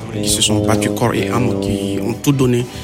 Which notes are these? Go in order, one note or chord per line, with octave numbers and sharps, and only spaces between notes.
G#2
G#2
G2